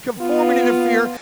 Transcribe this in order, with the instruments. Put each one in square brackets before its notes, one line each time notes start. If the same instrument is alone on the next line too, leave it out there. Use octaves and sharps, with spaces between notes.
[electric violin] B3 [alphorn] F4